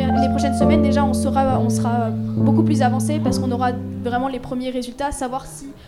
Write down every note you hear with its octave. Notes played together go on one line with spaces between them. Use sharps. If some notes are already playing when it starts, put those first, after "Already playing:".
Already playing: F2 F3 A3
G5
F5
F5
F2 F3 A3 D5
A2 A3
A2 A3
G2 G3 C4